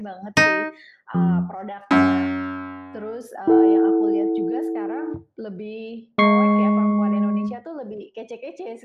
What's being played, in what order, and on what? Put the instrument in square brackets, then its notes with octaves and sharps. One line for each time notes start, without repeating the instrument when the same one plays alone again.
[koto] D#4
[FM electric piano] F2
[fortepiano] F#2
[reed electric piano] E4 A4 F#5
[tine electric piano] G#3 C#6 C7